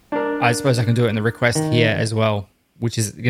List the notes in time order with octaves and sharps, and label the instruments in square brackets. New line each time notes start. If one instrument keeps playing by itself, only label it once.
[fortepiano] D4 A#4
[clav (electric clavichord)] D#3